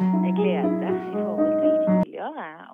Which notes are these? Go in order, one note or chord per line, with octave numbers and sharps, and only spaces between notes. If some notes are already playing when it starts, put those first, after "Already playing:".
Already playing: F#3
E4
G#4
E4
F#4
G#3
D#4
D#4
F#3